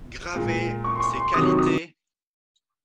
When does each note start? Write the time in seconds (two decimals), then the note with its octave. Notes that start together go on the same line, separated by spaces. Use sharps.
0.35 A#2 G#3
0.84 C#6
0.95 C6
1.00 C#6
1.17 C6
1.34 C3 D#3 F#3 D#6
1.46 C#6
1.58 D#6